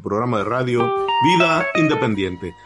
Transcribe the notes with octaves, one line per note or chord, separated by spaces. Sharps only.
G4
A#5
E5
C#5
D#5
A4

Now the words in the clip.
programa de radio, Vida Independiente.